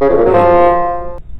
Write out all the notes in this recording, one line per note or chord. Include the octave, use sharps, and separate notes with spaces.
C#3
F2
A#2
F#3
F3